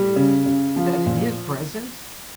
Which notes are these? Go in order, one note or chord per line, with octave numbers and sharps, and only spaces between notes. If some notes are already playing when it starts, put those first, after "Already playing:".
Already playing: G3
C#3
C#3
F3
A#2